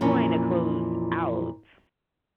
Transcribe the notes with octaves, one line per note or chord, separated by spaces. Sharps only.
F2 A#2 E3 C#4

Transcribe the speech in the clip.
going to close out